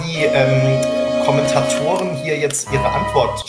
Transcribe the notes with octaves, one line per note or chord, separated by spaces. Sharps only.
E2 C#4 D#5
C2 G#2 D#5 B5